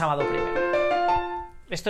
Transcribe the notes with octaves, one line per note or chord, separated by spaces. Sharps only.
F4 A4
A4
F4 C5
D5
F4 F5
A5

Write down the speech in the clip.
ha amado primero. Esto